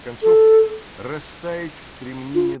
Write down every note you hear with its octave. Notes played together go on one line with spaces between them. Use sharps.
A4
F4